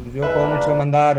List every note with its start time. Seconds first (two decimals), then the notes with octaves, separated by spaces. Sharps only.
0.22 G#3 B4 E5
0.36 F3 A#3 D4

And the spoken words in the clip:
Yo como mucho mandar